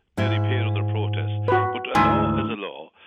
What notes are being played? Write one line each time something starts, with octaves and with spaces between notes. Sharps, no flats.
G#2 E4
F#4 B4
D2 G#2 E3 G#5